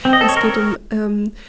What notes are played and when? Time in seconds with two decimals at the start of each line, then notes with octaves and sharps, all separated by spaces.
0.05 C4
0.13 D#5
0.21 A4
0.29 C#5
0.37 A#4